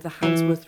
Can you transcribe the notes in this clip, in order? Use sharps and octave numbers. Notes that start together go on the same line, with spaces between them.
E3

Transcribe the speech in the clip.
the Handsworth